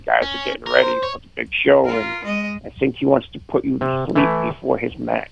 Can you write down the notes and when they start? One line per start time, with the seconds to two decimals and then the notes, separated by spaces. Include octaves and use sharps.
0.22 C#4
0.66 A#4
0.82 C5
1.03 C#5
1.85 F4 A#4
2.24 G#3 D#5
3.81 C3
4.15 E3 A3 E4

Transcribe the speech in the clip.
Guys are getting ready for the big show, and I think he wants to put you to sleep before his match.